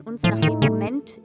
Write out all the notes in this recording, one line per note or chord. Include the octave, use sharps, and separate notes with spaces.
A2 F3
D#3 D#4
C#3 A3